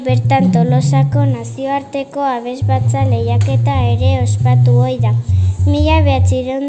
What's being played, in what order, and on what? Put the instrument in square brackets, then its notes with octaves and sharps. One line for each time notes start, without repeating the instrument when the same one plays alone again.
[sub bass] A#2
A#2
F#3
E3
C#3
C#3
A#2
G#2
A#2
G#2
G#2
A#2
F#2
G#2
F#2
G#2
B2
A#2
F#2
F#2
E2
E2
F#2
F#2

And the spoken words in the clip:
bertan Tolosako nazioarteko abesbatza lehiaketa ere ospatu ohi da. Mila behatzireun